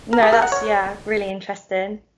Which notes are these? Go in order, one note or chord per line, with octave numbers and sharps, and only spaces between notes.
A#4
G#4
A#4
F#5
C#5